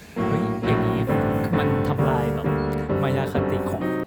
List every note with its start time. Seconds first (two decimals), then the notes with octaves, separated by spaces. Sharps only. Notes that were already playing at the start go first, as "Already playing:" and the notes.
0.16 A#1 A2 F#3 A#3
0.62 A#1 A2 F#3 A#3
1.07 A1 G2 D3 A3 C4
1.52 A1 G2 D3 A3 C4
1.98 D2 D3 G3 A#3 D4
2.44 D2 D3 G3 A#3 D4
2.89 G1 F#2 D3 G3 C4
3.34 G1 F#2 D3 G3 C4
3.79 C3 F#3 C4 D#4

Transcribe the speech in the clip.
เฮ้ยอย่างนี้มันทำลายแบบมายาคติของ